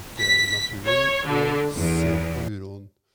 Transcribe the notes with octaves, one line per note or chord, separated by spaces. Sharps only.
B6
C#5
D3
E2